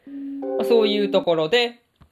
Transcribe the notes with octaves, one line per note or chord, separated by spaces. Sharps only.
C#4
G4 C5 G5
C#4